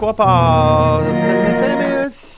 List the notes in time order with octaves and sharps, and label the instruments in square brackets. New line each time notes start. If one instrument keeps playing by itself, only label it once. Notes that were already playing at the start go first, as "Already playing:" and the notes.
[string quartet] F2 F3 A#3 [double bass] B2
[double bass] D#3 [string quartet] F#3 A#3 F4 A#4 D#5
[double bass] F3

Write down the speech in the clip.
kopā. Ceļamies, ceļamies.